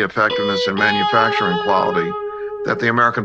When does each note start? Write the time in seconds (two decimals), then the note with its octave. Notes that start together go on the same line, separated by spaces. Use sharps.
0.31 B4
0.78 G#4